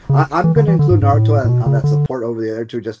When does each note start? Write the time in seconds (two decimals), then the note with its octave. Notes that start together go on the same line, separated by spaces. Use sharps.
0.10 C#3
0.44 E3
0.56 D3
0.68 E3
0.79 D3
0.91 G#2
1.02 G#2
1.14 A2
1.44 A2
1.49 B2
1.66 C#3
1.84 D3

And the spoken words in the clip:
I, I'm going to include Naruto on, on that support over the other two just